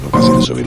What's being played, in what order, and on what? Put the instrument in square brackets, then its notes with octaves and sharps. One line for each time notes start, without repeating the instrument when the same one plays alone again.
[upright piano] D#3 F#3 A#3 C5 C6